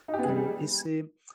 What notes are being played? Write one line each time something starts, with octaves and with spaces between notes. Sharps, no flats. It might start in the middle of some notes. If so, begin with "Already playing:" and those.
D#4
G4
B3
G#4
G3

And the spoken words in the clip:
que en ese